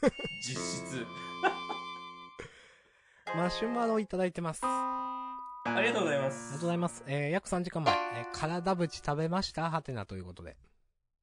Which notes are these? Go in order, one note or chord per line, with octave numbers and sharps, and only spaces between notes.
C#7 F7
F2 E4 C#7
C6 D6
F3 G#4 C5 D#5
C4 B5 D#6
A#2 G#5 F#6
D4 F4 F#4 G5